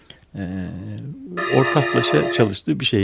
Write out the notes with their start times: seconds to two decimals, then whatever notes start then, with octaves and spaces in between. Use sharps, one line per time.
1.37 F4 G#4 D5 E5 A#5 D#6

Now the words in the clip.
e, ortaklaşa çalıştığı bir şey.